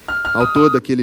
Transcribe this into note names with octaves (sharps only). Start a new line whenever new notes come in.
F6
F6
D#6
D#6